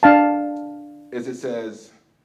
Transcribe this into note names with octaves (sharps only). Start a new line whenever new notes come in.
D4 F5 A5